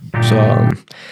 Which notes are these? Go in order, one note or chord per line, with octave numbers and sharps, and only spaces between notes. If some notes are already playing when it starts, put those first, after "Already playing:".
G2 A#2 D3 A3 D#4 G4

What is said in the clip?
så um,